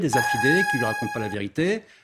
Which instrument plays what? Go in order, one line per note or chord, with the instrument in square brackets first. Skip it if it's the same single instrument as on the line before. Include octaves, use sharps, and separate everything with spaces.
[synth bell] G#5 G#6